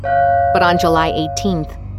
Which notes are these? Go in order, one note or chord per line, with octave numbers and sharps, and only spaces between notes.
C#5 F5 F#6 G6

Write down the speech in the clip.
But on July 18th,